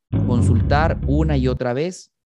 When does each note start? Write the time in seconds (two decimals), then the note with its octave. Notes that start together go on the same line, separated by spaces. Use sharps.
0.12 G#1 G#2 E3 C#4
0.38 F#2 C#3 D4
0.56 F1 C#2
1.03 C#2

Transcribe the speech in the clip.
consultar una y otra vez.